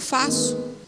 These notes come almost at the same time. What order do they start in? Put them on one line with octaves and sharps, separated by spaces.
D#3 A#3 G#3 B3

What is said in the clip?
faço,